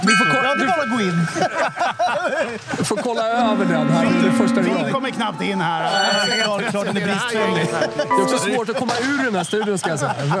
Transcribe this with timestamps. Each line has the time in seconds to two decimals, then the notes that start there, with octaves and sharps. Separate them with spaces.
0.07 E6 G6 G#6 C#7 D#7 F#7
3.33 A#3 C4 C#4
5.90 F#6
7.38 A#2 A3
8.11 C4 D5 B5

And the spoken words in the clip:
Vi får ko- Ja, det är bara att gå in. Du får kolla över den här nu. Det är första Vi gången. kommer knappt in här. Nej, klart, klart den är Det bristfällig. Det är också svårt att komma ur den här studion ska jag säga.